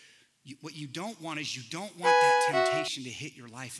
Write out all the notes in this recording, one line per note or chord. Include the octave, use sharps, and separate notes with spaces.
B4 G#5
F#4 E5